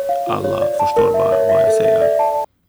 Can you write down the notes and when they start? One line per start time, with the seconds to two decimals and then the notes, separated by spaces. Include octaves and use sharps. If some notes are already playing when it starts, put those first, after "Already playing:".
Already playing: C#5
0.09 F5
0.27 F4
0.44 C#5
0.61 D5
0.80 A5
0.96 A#4
1.14 E5
1.32 C#5
1.49 E5
1.67 A4
1.85 E5
2.01 D5
2.19 A5